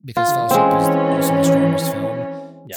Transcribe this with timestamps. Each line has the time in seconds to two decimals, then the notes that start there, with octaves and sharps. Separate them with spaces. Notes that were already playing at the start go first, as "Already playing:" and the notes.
0.17 F4
0.51 E3 G#3 C4 C#4